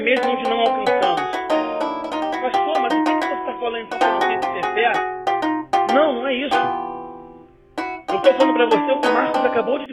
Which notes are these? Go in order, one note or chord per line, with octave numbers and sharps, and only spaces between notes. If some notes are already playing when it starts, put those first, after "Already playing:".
Already playing: C#4
B3
C4
C4
C4
B3 C#4
F4 G4
F#4 G#4
E4 F#4
D#3 F#3 A#3 D#4 F4
D4 E4
E4
D#4 F4
G4
E4 F#4
F4 G4
F4 G4
D#4 F4
D#4 F4
E4 F#4
F#4
C3 F3 A3 F4 G4
F#4 G#4
F4 G4
F#4 G#4
F#4 G#4
F4 G4
D#4 F4
F4 G4
F4 G4
E3 G#3 B3 F4 G4
E4 F#4
F4 G4
E4 F#4
D#4 F4
D4 E4
E3 G#3 B3 C#4 D#4
C4 D4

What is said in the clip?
mesmo onde não alcançamos. Pastor, mas o que, que você está falando então que eu não tenho que ter fé? Não, não é isso. Eu estou falando para você o que o Marcos acabou de